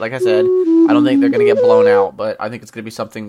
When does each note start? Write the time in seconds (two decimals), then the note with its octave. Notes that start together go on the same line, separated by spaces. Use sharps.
0.20 F#4
0.65 E4
0.88 D4
1.10 C#4
1.33 B4
1.37 G#4
1.56 C#5
1.59 B4